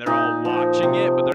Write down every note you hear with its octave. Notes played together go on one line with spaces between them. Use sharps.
A#2 D#4
F3
C3